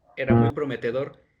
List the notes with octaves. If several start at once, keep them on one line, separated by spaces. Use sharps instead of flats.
A#2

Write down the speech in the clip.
era muy prometedor,